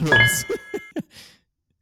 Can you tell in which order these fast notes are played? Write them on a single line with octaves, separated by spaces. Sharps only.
G#6 F#7 C7